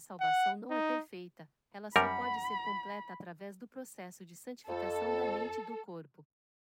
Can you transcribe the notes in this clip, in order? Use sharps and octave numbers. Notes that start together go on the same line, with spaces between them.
F#5
D#4
F#2 G3 A#4 F#5 B5
F2 A4